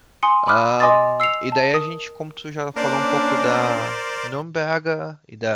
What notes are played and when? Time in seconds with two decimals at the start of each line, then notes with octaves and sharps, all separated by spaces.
0.23 G#5 C6 D#6 C#7
0.47 B5 D6 D#6 F6 F#6
0.80 D#5 G#5 C6 D6 D#6 A6
1.20 E6 C7 C#7 F7
1.52 A5
1.74 A#4 D#6
2.76 A#3 C#4 D4 A#4 C5 D5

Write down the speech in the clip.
Ahn, e daí a gente, como tu já falou um pouco da Nürnberger e da